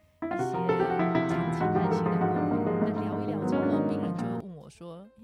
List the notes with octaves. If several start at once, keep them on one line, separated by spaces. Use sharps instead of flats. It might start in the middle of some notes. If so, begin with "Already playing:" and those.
E4
F4
C3 F#4
F3 A#4
C3 A4
G4
F3
F#4
F3 E4
C3 E4
E2 F4
E2
G#2 F#4
F3 G4
A#4
F3 A4
F3 G#4
G#2 F#4
G#2 D4
G#2 A#3
F3 G#3
G#2 A3
G#2
G#2
D#3
F#3 B3
C#4
G#2 D4
D#3 D#4
G#2
F3
A#2